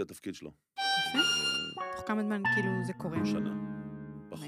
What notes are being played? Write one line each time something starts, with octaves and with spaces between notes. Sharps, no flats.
G5
F6
F#4 C#5
B2 A#3 A5
D2
G#2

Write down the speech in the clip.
לתפקיד שלו. יפה. אה, תוך כמה זמן כאילו זה קורה? שנה. פחות.